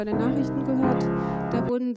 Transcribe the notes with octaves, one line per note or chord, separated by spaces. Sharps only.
C2 C3 D#3
C#2 C#3 F3
C3 F#3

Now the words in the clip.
in den Nachrichten gehört. Da wurden